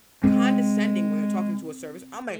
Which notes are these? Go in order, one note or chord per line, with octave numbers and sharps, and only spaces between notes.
G#3 C4